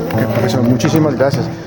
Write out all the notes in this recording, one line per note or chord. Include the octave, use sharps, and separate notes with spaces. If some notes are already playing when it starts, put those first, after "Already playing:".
Already playing: E3
A2
A2
E3 E4
E3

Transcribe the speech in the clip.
Profesor, muchísimas gracias.